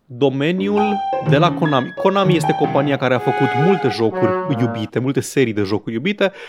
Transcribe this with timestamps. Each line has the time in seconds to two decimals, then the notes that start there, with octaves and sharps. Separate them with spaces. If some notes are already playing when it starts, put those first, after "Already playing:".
0.58 G2
0.77 G5
1.13 C5
1.26 D#2
1.46 C#3
1.65 G#6
1.97 C#5
2.25 D#2
2.44 G5
2.64 C2
3.18 G#4 F#5
4.11 F#3
4.47 A#2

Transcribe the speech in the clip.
Domeniul de la Konami. Konami este compania care a făcut multe jocuri iubite, multe serii de jocuri iubite